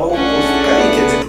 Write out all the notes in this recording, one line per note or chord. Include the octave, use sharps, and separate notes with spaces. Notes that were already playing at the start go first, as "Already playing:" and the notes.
A3 C#4 D4 G#4 D5 F#5
B3